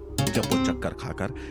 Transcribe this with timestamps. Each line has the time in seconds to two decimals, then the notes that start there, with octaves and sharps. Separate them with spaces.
0.18 C#3
0.27 F#3
0.35 A3
0.43 C#3
0.51 C4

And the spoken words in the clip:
जब वो चक्कर खाकर